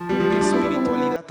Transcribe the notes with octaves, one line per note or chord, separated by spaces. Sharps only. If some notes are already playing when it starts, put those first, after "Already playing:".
Already playing: F3
G3 B3
F3
G3 A3
D4
B3 E4
D4
C4
B3